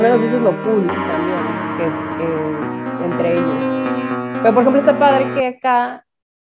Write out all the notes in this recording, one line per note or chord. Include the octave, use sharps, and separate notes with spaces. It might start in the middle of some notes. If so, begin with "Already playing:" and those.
Already playing: D#3 G3
D#3
G3
C4
F#2
D#4
A2
D#4
D#4
D#4
D#4
B2
C4
B2
C4
C4
B2
B2
C4
A3
B2
B2